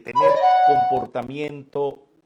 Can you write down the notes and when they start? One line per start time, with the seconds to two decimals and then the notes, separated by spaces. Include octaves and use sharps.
0.15 B5
0.21 C#5
0.28 D5
0.35 D#5
0.41 F#5